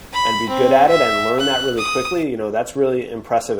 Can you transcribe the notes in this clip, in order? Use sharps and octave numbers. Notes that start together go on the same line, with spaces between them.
B5
C4
E5
F#6
D#6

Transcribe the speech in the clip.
and be good at it and learn that really quickly, you know, that's really impressive